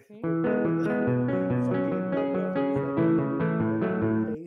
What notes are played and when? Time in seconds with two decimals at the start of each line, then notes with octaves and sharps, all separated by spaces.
0.24 E3
0.44 G#3 B3
0.65 E3
0.86 G#3 B3
1.07 B2
1.28 F#3 C#4
1.50 B2
1.71 F#3 C#4
1.92 F#3
2.12 C#4 G#4
2.34 F#3
2.55 C#4 G#4
2.76 C#3
2.97 E3 A3 E4
3.18 C#3
3.40 E3 A3 E4
3.60 A2
3.81 F#3 A3
4.02 A2